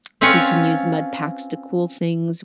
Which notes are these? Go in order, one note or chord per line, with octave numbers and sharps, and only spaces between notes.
C4 C#4 F4 B4 C#5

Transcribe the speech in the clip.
We can use mud packs to cool things.